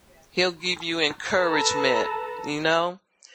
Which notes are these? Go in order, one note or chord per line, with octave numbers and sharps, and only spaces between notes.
A4 B4 A5 A#5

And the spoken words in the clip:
He'll give you encouragement, you know?